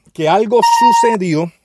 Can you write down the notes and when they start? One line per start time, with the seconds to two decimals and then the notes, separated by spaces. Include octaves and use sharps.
0.62 A#5
0.76 A#5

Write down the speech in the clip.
que algo sucedió